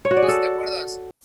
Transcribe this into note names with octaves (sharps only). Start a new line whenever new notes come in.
C#5
F#4
D5
G#4
A4